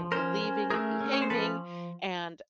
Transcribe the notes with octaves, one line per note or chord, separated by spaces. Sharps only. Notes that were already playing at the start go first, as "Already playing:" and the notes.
Already playing: F3
C#4 A#4 C5
C#4
A3 G#4 A#4
C#4
C#5
C5
F3 A4 B4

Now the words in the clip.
and believing and behaving and